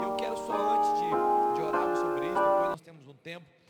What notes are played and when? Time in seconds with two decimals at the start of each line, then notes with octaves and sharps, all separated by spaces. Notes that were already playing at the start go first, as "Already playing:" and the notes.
Already playing: G3 A#3 D#4
0.50 D#4 G#4 D5
1.11 G#3 C4 F4
1.73 D4 F4 C5
2.35 G3 D4 G4 D5